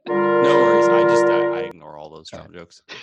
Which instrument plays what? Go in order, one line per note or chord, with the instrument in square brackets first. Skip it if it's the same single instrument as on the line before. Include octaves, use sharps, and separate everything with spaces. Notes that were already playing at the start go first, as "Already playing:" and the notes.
[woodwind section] D3 G3 F4 A#4